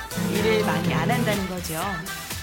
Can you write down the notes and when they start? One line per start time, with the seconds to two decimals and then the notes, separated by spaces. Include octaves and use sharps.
0.15 A2 F3 G#3 A#4
0.51 C5
0.86 E2 C3 E3 G#3 B4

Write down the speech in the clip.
일을 많이 안 한다는 거죠.